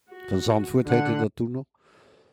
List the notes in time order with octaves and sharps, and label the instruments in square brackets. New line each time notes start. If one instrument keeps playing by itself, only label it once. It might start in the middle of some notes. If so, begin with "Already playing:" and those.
[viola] F#4
D3 F#5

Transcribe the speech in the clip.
Van Zandvoort heette dat toen nog.